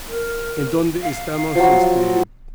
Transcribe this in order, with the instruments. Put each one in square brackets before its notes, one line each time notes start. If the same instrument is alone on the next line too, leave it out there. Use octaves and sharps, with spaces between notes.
[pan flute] A#4
F5
[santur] F3 F#3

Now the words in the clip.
en donde estamos este,